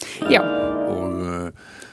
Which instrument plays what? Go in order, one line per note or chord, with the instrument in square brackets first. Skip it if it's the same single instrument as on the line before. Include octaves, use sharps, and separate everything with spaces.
[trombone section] D3 G#3 A#3 [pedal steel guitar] D#4 F5 [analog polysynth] E4 D5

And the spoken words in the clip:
Og, Já. Og, uh,